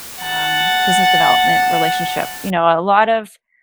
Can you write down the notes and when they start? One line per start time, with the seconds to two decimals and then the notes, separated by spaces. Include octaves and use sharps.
0.22 F#5 A5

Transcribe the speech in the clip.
um, business development relationship you know a lot of